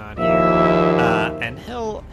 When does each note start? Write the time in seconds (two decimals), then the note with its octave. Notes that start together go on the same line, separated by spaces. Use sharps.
0.19 D#2 F3 A#3 E4 E5